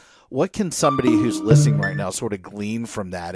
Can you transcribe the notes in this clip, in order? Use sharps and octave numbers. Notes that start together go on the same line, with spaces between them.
D6
D#4
D3
A6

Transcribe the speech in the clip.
What can somebody who's listening right now sort of glean from that?